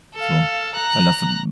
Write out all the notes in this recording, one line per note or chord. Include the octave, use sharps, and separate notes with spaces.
A4 F5
A#5 F#6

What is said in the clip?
So. Weil das,